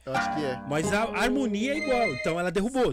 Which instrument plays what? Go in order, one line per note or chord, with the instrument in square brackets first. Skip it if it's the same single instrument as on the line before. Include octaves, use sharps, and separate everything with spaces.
[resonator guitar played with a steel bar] G2 A#3 G5
[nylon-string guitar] G#3 G#4
[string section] D#5 C7